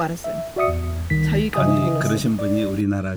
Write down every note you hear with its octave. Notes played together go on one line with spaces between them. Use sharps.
E5
F#4 D5 E5 D#6 C#7
E2
C2 D#3 B6
C#3 D#5 E5 G#5 D#6
D5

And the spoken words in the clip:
알았어요. 뭔지 아니 몰랐어요. 그러신 분이 우리나라